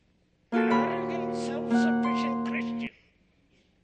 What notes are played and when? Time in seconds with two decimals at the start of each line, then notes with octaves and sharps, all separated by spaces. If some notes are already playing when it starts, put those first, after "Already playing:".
0.52 A#3 F4 F#4 A4
0.70 D#2 A#2 B5
1.71 A#3 F#5
2.04 C6